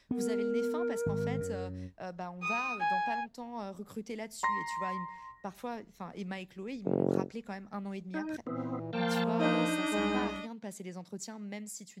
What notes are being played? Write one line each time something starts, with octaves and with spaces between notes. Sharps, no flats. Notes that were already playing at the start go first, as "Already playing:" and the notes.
B3 A#4
G#1
F#2
D#6
G#5
A#5 C6 A#6
F#1
D#4
A#2 E3 B3 C4
F3 A#3 F5 G5 A5
D4 D#4 D#5
C2 G#3